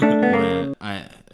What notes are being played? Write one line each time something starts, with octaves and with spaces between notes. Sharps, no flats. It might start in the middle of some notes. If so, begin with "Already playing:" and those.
A3 D4
B3
C#3 A#3